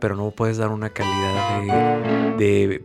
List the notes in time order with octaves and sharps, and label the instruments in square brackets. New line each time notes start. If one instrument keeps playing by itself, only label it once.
[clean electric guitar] G4 [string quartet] B5
[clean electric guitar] A#2 F4 F5
[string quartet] A#2 D3 [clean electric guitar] F#5
[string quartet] A3 [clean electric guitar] A#3 C#4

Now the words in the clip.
pero no puedes dar una calidad de, de